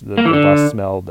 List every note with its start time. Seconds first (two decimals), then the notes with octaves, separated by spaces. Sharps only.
0.18 A#3
0.25 E3
0.33 D3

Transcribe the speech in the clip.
the, the bus smelled